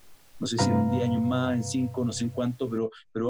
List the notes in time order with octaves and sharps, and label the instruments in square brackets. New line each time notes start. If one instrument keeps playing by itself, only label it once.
[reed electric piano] G2 C3 B4 F5 A#5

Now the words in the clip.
no sé si en 10 años más, en 5, no sé en cuánto, pero, pero